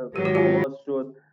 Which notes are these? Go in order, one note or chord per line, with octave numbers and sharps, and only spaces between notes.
G#2 D#3 F#3 G4
F#4
F4 G4